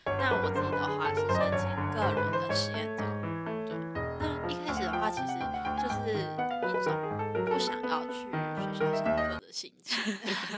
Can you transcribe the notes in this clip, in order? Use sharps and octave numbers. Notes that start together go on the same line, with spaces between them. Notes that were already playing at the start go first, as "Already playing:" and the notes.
G1 C#5
C5
F#2 B4
A#4
D3 C5
B4
D3
G#4
G1 A4
A#4
F#2 C5
D#5
D5
G1 C#5
D3
G#2 C5
B4
E3
C5
G#2 C#5
A3
G#2
E3
A3
E3
E1 D#5
E1
F3
D2
F#5
F3 G5
A5
C3 G5
F#5
D2 G5
F#5
D2 G5
G#5
G#2 G5
D#3
B3 F#5
F5
F#3 B4
B4
D#3 A#4
G#4
G#2
A4
F#3 A#4
A#4
A4
B3
A4
B3
B3
D#3
G3
D#3 A#4
E5
D#2 E5
D#5